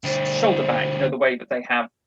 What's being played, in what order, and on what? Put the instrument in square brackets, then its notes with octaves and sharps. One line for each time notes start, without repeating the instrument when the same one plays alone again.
[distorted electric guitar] D2 G3 [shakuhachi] C5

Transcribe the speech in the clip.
shoulder bag. You know the way that they have